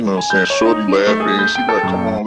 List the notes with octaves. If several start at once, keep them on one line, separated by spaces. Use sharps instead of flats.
G#5
G6
C#5
D#4
A3
G#4
G6
G5
A4
F#2